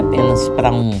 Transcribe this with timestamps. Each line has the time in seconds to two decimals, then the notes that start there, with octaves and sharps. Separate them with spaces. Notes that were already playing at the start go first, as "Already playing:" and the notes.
Already playing: G1 G2 D#3 G3
0.18 C5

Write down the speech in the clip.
apenas para um,